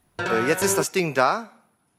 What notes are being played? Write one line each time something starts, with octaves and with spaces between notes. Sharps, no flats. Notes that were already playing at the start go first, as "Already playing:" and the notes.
F3
F#3
G3